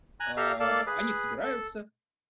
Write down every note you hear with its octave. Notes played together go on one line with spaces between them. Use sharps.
G#5 A#5 F#6
G4 A4 E5 F5 A#5
A#3 A4 D5 F5 A5
G#4 B4
A4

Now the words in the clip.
Э, они собираются,